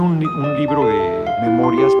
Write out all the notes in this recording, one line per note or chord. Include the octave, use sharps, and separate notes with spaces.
D#6
D5
A5
A4
E5
F5
E4
C6
G4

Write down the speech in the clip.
un, libro de memorias